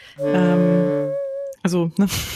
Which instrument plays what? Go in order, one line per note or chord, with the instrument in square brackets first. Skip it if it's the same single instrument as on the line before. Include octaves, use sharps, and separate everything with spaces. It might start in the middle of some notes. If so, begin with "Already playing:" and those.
[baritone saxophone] D3 [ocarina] C#5